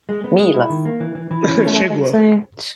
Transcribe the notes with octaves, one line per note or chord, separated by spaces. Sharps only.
G#3
B3
G#3
E4
D#3
A#3
E3
E3
E3
C#4
C#4